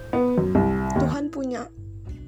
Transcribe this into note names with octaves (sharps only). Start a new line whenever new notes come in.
B3
F#2
C2
D#2